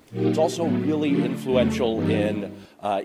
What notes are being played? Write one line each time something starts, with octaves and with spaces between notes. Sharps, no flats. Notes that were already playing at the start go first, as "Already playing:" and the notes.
A#2 F#3 A#3 D#4 G4
A2 F#3 B3
C#3 F3 A3 D4
F2 C#3 F#3 A3
G2 E3 G3 B3 D#4